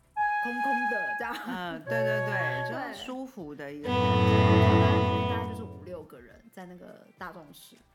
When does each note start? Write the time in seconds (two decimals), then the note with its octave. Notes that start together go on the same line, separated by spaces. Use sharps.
0.17 G#5
1.87 B2 C#5
3.86 F#2 A2 B3